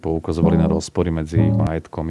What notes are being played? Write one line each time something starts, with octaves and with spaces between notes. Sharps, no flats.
E3 G3 A#3 C#4
A2 G3 A#3 C#4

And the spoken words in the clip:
poukazovali na rozpory medzi ich majetkom,